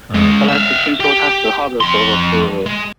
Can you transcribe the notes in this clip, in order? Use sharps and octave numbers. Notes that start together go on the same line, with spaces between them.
C#2 G#3
E5 F5
G4
F2 C6
G#3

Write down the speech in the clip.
嗯。后来是听说他十号的时候是，